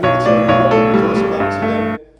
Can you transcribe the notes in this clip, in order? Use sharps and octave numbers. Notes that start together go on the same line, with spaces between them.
B1 C#5
A2 D5
B1 C#5
A2 A4
G3
G3
G2
A3